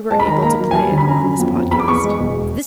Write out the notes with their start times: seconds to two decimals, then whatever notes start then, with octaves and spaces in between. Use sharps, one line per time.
0.11 G#3 A5
0.20 B5
0.27 D#3 A#5
0.43 A#3 A#5
0.59 F#3
0.71 G#5
0.75 G3 A5
0.92 D3
0.98 B5
1.07 C#4 A#5
1.23 F#3
1.40 F2
1.55 F2
1.71 E2 B5
1.80 D6
1.88 E2 C#6
2.04 G#3
2.20 E1